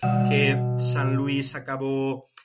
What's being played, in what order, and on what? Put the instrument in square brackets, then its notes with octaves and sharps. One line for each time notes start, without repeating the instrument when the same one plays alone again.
[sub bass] B2 [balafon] D#3 G3 F#5